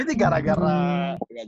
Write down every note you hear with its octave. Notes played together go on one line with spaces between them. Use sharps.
A#3
D3
C#3
G3
F3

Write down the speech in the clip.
ini gara-gara gak